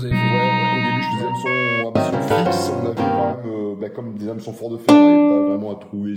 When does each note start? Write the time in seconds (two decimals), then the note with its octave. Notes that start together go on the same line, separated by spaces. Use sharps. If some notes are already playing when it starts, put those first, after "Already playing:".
0.11 B2 F#3 G3 D#4 A#5
1.46 C#5
1.95 D#3 F#3 C4 D#5 E5
2.12 C#3 G3 C4 E4 A#4
2.30 D#4 G4 A4 B4 D5 F5
2.45 G2 D#3 C#4 F4 F#4 C5
2.97 G2 D#3 A#3 C4 G4 G5
4.89 D4